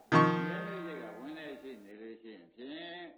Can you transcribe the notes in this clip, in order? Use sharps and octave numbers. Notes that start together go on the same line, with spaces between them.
D#3 F3 C#6